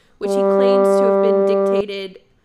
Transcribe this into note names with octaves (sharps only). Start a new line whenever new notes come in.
G3